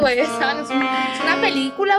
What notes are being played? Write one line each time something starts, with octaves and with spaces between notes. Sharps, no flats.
A#2 F3 A3 A#3
C4
C3 F3 A3 C#4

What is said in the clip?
güey, ¿sabes? Es un- es una película,